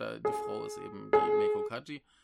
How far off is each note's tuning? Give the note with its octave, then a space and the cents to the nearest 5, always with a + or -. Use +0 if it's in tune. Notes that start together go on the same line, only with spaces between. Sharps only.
G#4 +25
G#4 +30